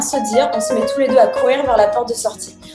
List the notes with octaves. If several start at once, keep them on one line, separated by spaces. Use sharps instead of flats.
G#5
F5
D#5
C5
C#5
C5
C#5
D#5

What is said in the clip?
se dire, on se met tous les deux à courir vers la porte de sortie.